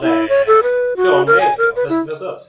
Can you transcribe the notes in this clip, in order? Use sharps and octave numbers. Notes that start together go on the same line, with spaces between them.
E4
C#5
A4
B4
F#4
A#4
G#5
A#4
B4
E4